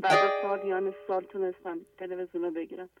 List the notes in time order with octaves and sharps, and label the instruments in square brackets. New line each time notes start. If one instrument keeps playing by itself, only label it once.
[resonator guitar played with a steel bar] G#4 D5 D#5 G5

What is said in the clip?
بعد از سال یا نصف سال تونستم تلویزیون رو بگیرم.